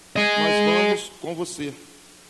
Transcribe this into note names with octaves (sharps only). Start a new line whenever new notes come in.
G#4 D#5